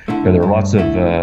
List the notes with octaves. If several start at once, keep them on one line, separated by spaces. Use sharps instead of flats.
D3 A3 E4
G2
D3 A3 E4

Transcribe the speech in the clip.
know, there are lots of uh,